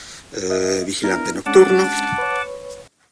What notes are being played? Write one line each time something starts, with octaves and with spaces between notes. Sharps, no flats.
D#5 E5
B3 D4 E4 A#4
G#3 C#4 D4 F#5 A5 D6
B4 C#5